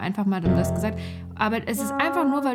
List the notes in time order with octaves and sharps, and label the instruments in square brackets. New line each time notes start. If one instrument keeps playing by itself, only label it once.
[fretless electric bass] F2 C3
[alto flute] C#4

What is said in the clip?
einfach mal um das gesagt. Aber es ist einfach nur, weil